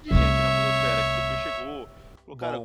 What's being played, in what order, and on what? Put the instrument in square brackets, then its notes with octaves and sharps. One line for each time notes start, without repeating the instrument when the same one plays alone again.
[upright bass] C2 A3 [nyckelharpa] C#5 E5